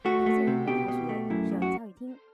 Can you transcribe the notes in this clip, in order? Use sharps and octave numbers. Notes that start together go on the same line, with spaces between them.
A3 F#4
A3
C3
B2 G4
B2
A3
F#2 E4
F#2
F#4